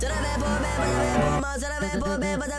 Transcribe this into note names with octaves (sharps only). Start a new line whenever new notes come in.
A1 G#2 G#3
G#1 G#2 G#3
E2 B2 G#3 E5 G#5
D5 F#5
D2 D3 G#3 D5 F#5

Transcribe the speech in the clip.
Você não vem por bem, você vem por mal, você não vem por bem, você